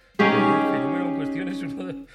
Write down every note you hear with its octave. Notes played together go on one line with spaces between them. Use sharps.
C#4 D#4 G4 G#4